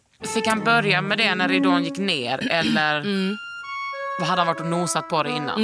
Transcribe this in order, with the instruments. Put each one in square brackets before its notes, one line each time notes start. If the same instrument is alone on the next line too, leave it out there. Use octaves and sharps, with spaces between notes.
[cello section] A4
D#3
G#3
C#4
[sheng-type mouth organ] F6
C#6
C#5
E4
B3